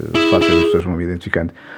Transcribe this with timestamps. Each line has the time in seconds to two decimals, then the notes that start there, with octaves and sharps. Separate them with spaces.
0.15 E4 G#4
0.42 E4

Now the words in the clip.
fácil, as pessoas vão me identificando,